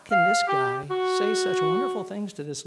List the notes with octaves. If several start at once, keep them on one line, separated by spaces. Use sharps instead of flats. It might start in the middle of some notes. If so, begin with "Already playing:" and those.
F5
G4
F#4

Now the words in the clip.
can this guy say such wonderful things to this